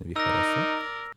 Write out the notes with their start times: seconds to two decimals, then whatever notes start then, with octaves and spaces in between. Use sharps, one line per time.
0.16 D#4 A#4 D5 E6 A#6